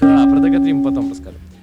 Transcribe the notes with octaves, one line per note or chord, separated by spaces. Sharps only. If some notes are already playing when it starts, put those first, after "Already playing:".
C#4